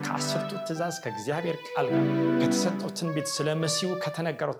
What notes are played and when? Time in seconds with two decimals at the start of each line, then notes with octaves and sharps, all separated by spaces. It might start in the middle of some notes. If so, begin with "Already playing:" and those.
Already playing: D3 G3 B3
0.18 E5
0.75 G5
1.04 A5
1.31 B4
1.89 C#3 G3 B3 E4
3.03 C#5
3.59 D5
3.88 D5